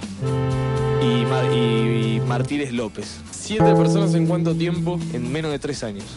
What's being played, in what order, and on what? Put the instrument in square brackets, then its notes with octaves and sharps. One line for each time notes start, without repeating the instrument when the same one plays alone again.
[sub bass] C3 [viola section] C4 A4
[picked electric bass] E3 [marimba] A4 C5 G#5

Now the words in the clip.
Y Martínez López. ¿Siete personas en cuánto tiempo? En menos de tres años.